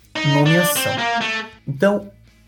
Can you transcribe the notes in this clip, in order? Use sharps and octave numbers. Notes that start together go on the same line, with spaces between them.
D#4
D4
C4
A#3
A3